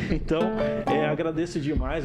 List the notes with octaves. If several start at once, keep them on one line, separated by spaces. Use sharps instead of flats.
A3
G4 A4 D5
D2 G#2 C#4 G5